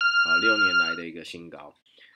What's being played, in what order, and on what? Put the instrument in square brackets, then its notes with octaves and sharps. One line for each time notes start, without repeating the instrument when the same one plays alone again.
[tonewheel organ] F6